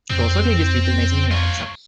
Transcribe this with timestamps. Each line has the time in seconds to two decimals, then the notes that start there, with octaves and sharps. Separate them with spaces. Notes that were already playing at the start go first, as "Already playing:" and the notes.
0.10 F2 C4
1.32 F4 C#5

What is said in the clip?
Философия действительно изменяется.